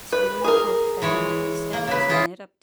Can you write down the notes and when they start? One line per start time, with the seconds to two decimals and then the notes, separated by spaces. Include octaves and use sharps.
0.12 B4
0.44 G#4 A#4
1.02 E3 G#3 C#5
1.73 A#3
1.87 C#3 B4
2.09 E3 F4 G#4